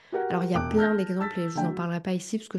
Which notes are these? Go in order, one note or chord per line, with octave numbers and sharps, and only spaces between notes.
F#4 G4 A#4 F#5
E1 G5 D6 F#6
A5 F6 G6 A#6
A5 E6 A6 B6
D3 A3 G5
F#3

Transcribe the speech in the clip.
Alors il y a plein d'exemples et je vous en parlerai pas ici parce que